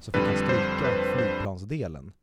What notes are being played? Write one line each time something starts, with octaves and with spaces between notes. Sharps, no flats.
F2 D3 G3 B4
C5
B4
C5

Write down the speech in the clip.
så fick han stryka flygplansdelen.